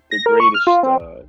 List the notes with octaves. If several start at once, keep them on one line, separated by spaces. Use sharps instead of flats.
A#6
A#4
C#6
F6
F4
C4